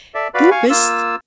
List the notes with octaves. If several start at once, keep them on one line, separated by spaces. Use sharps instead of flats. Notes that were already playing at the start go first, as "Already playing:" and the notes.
A4 D5 E5
F#4 B4 D5 F5 B5
F5 G#5 C#6
A#3 F4 E6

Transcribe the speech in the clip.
du bist